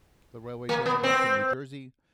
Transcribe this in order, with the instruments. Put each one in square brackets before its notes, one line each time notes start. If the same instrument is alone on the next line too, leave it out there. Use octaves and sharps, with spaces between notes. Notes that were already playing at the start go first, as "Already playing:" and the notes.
[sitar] A#3
B3
C4